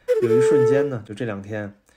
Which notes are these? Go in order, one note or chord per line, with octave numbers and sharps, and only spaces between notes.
B4
A4
F#4
A4